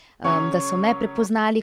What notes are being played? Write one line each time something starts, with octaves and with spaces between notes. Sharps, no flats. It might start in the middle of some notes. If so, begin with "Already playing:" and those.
C#3 F#3 C#4 C#5 C#6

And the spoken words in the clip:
um, da so me prepoznali